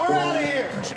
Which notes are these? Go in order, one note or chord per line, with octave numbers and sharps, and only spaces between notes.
D3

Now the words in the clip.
We're out of here.